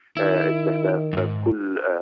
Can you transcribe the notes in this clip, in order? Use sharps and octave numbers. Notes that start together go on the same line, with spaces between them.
D#3 E4
F2 G#2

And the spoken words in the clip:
استهداف كل